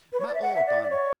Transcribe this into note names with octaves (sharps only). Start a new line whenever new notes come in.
B4
C#5
D5
E5
F#5
E5
D5
D5
C#5